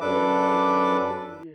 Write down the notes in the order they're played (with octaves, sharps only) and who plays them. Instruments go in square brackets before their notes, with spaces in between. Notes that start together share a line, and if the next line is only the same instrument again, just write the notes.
[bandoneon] F#2 D4 A4 B4 D6